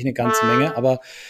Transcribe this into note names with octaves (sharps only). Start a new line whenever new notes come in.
A3